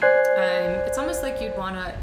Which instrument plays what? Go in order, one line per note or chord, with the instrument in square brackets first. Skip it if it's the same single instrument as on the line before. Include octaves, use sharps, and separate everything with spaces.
[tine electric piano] C5 D5 G#5 F#6 G#6 C7